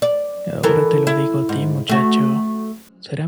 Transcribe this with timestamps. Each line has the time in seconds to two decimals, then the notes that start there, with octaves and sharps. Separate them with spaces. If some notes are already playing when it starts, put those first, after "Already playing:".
0.02 D5
0.63 E3 A4 A#4
1.07 E4
1.49 G#2
1.89 A3 F#4